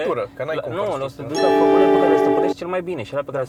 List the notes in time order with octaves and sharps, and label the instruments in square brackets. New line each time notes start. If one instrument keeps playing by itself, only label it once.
[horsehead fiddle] D4 G4 [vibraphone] A4 E5 G#5